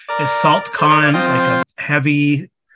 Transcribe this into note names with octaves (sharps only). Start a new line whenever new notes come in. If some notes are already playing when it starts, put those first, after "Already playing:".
A#4 D5
A4 C5
A#4 D5
D5 F5
F3 C4 F4 D#5 G5
A5
G5